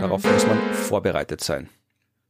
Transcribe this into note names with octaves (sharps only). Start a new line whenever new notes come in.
G#3 A#3 B3 A4 B4 C5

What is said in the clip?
darauf muss man vorbereitet sein.